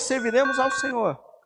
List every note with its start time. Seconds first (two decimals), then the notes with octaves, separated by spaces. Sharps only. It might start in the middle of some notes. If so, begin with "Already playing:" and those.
0.19 F#6
0.45 C#6 G6
0.72 C#6